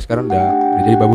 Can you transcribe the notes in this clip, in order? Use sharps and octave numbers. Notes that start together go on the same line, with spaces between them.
D#4 G4
A3 F#5
G5
D4 G4 F#5
G5
D4 F#5
G4 G5
F#5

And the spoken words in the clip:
sekarang udah udah jadi babu